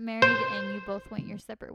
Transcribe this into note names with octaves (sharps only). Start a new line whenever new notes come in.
C5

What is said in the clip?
married and you both went your separate